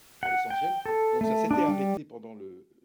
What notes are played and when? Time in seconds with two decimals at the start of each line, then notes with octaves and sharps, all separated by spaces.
0.23 F#5
0.50 G5
0.86 A4
1.21 A3
1.51 D4
1.68 G3